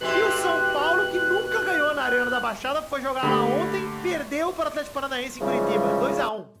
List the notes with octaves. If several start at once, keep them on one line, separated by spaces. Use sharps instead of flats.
G#2 B2 C4 G4 F#6
D3 A3 A#3 G4 B5
G#2 C#3 E3 F3 G3 G#3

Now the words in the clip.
E o São Paulo, que nunca ganhou na Arena da Baixada, foi jogar lá ontem, perdeu para o Atlético Paranaense em Curitiba, 2x1.